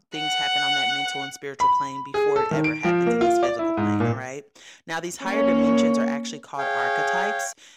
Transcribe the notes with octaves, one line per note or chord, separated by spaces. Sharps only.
F#5
B5
G#4
A4
D#3
D7
F3
A#3
F4
D5
E4
G#2
A#2
A#3 C#4 C#5
G#4 C#5 F5 G5